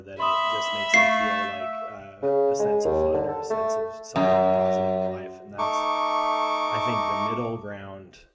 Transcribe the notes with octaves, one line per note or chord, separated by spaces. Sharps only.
E5 B5 C6 D#6
A3 F5 C#6 C7
E5
C#3
G#3
D#2
D3
A4
A3
F#2
A3 D#4 C#6 D6